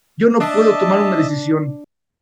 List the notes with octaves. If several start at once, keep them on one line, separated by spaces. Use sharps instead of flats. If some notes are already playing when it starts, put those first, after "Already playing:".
D4 D#5 E5 A5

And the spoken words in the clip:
yo no puedo tomar una decisión.